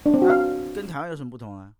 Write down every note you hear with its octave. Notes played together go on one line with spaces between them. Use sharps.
D4
C4
F#4
F5